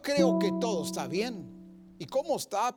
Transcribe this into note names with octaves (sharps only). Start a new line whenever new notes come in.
F#3 E4